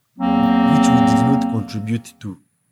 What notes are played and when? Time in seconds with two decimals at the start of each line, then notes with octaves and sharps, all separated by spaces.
0.19 E2 F#3 A#3 C4